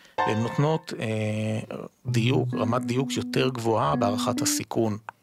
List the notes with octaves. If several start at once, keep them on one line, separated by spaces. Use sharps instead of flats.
C5 F#5 A5 A#5 C6 A6
B2
B3
B3
D4